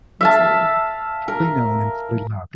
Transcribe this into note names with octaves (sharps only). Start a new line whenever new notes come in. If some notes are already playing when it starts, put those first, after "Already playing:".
E5 F5 A5
A#4